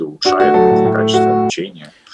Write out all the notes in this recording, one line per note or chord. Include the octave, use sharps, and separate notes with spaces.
D4 F#4
A3 F#4
F#3 A4
A2
A2
A3
A3 F#4
A3